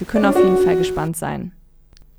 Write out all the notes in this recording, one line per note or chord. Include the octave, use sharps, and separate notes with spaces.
D5
C#4
D4
F#4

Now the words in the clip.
Wir können auf jeden Fall gespannt sein.